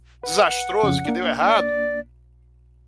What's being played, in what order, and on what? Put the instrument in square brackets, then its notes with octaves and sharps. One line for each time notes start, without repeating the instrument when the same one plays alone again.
[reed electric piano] B4 [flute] F#5
[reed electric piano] F2 C#3 C#4
A#3 D4
[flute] D5